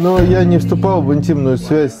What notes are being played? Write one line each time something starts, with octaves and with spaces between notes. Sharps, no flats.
A1 F3